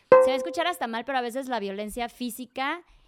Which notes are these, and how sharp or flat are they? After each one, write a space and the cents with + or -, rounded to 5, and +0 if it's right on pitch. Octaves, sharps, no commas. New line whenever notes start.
C5 -20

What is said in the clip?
se va a escuchar hasta mal, pero a veces la violencia física